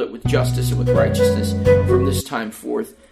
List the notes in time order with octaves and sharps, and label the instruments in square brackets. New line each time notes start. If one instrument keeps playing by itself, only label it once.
[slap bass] B1 B2 B3
[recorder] B4
[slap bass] F#2 D#3 G#3 [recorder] C#5
[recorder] B4
[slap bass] F#1 F#2 D#3 [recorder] B4
[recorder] F#4